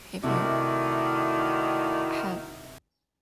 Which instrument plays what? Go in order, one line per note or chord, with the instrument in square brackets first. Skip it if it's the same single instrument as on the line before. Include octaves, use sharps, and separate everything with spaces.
[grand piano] C3 [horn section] D#3 [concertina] A3 D5 [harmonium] E4 F#4